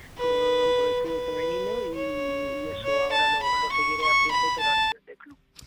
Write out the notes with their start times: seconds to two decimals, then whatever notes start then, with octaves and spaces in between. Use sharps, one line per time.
0.18 B4
1.07 B4
1.95 C#5
2.83 C#5
3.12 A5
3.43 B5
3.72 C#6
4.02 C#6
4.32 B5
4.60 A5